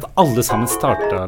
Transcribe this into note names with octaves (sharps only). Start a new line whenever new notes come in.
E5
D4 F#4 C5 D5 F#5 C6
E4 A4 C#6
D4 E5
G#4 D#5 A#5